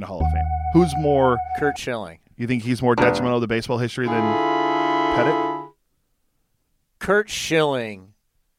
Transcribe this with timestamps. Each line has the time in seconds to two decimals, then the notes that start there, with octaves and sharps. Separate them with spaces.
0.20 D#2 F#5
2.98 F1 B3 D4
4.06 D3 E4 F4 G#4 A4 B5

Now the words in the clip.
the Hall of Fame? Who's more? Curt Schilling. You think he's more detrimental to baseball history than Pettitte? Curt Schilling